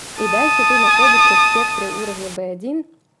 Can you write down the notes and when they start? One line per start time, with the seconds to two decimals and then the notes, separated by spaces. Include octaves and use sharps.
0.21 A5 D#6